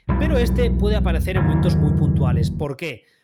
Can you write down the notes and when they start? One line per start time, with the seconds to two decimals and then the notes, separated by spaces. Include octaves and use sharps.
0.09 B1 E2 E3 G3
1.35 F#1 D#2 G#2 E3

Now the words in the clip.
pero este puede aparecer en momentos muy puntuales. ¿Por qué?